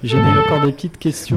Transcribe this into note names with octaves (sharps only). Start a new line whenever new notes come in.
A4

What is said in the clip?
J'ai Mais- encore des petites questions.